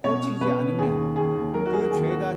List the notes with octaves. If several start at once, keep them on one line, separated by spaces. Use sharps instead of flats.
B2 C#5
C#4
B2 B4
C#4
D#2 G#4
D#2
D#2 G#4
D#2
F#3 A#4
F#4
F#3 G#4
F#4
D#2 G#4
F#4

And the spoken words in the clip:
고치지 않으면 그 죄가